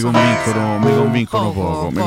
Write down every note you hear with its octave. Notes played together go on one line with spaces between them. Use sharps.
C3 E4 F4 D#5
C#3 C4 F#4 G#4 F5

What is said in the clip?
convincono, mi convincono Poco, poco, mi poco.